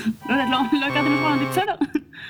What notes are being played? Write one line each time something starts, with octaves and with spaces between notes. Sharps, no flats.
G5 B5
C3 G#4 C#6 D6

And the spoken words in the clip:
לא יודעת, לא, לא הכרתי משהו, אמרתי, בסדר.